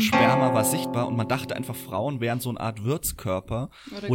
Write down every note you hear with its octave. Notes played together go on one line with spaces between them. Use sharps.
C3 F3 C#4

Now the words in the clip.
Sperma war sichtbar und man dachte einfach, Frauen wären so eine Art Würzkörper, Oder wo